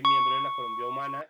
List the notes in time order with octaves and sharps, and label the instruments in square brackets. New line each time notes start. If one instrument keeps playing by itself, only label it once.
[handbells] C#6